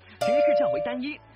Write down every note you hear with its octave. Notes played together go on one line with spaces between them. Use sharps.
D5 F5